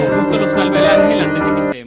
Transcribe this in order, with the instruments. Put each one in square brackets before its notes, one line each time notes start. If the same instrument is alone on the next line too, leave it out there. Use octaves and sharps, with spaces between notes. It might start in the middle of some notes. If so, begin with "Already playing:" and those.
Already playing: [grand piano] D#3 C5
G3 D4
D#3
G3 D4
D#3 D5
D#5
G3 D4 D5
D#3
G3 D4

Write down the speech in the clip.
lo, justo lo salva el ángel antes de que se